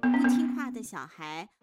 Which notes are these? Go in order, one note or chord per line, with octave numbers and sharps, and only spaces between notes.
B3
C#4
B3